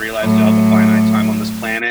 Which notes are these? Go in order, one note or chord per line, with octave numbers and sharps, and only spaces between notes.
A2 F#3